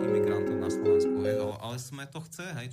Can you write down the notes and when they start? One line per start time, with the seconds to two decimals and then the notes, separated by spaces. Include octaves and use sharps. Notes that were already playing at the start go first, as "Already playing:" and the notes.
Already playing: F#3 G3 E4 C5
0.08 G#4
0.27 E4
0.47 C4
0.66 E4
0.85 G#4
1.05 C4
1.25 C5